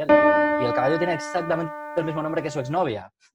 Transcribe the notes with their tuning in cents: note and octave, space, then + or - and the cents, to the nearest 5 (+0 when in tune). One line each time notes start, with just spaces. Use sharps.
D4 +25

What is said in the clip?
él. Y el caballo tiene exactamente el mismo nombre que su exnovia.